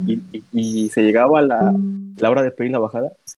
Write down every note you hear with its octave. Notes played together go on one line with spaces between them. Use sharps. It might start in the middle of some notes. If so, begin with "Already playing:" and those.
Already playing: F#3
G3